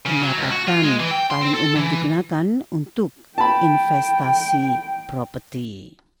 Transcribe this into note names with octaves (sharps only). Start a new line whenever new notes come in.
C#3
F#3
C#2
F#4
F4
G#3
E3
G5
C6
C4
A4
E3
G5 A5 B5